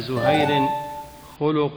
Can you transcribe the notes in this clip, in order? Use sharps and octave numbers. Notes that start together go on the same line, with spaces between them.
D5
G5
F#5
A5